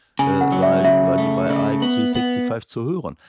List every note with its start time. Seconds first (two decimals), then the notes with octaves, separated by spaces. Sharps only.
0.19 C#3 G#5
0.41 F#5
0.52 F#3
0.63 E5
0.84 C#3 E5
1.18 A3
1.50 C#3
1.82 B3
2.15 B3